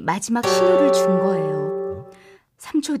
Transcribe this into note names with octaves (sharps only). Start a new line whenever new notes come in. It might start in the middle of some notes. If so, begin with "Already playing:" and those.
F#3 G3 G4 A4 C#5 D5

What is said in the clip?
마지막 신호를 준 거예요. 3초